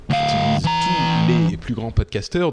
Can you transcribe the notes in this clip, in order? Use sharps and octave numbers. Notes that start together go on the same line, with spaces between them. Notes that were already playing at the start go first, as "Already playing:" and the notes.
D2 F5
E3 A#5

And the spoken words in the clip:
qu'utilisent tous les plus grands podcasteurs.